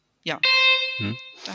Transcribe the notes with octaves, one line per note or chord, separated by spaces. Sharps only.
C5